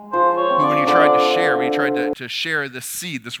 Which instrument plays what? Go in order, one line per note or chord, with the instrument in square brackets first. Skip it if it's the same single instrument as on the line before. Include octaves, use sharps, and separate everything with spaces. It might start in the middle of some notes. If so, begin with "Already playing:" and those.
Already playing: [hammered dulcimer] G#3
[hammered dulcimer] F3 [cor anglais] C5
[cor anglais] C#5
[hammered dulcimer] C4
[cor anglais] D5
[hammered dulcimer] D3 [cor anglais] D5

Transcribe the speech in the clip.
who, when you tried to share, when you tried to, to share this seed, this